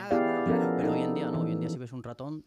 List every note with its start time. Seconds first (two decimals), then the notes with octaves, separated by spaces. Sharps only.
0.11 B3 E4 G4 G#4 D5 F5
0.46 F3 B3 C#4 A4 A#4
0.83 D#4 A4
1.34 E3